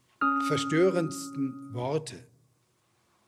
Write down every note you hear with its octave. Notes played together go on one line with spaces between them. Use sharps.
C#4 D#6 F6